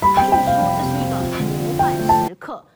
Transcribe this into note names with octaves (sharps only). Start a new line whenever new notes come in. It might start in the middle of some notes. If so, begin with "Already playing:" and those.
G3 B5
C4 G5
G5
C3
F5
F2
C3
C4
F3
D3
F3
F3 G5
A3
A5